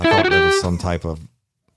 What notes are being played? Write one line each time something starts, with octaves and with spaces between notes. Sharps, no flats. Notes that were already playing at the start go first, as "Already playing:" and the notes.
E4
A4
E4
F#4
G4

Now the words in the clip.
I thought that was some type of